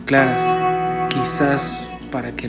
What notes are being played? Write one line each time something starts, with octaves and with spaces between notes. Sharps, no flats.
D#3 E3 B3 F#4